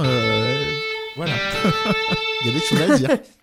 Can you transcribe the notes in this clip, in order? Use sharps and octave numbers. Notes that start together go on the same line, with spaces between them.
A4
G3
A4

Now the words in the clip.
euh, voilà, il y a des choses à dire.